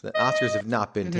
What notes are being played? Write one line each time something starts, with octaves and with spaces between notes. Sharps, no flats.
D#5
D#5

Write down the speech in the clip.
That Oscars have not been mm-hmm.